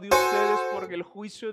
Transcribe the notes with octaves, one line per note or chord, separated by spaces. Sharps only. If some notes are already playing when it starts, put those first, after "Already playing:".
F#4 A4 C5 G#5